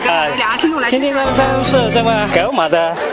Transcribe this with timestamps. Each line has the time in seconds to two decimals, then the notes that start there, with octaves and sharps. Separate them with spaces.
0.11 A#5
1.25 D#1 F#3 B3 C#4 A4 D#5
1.66 E3 G3 C4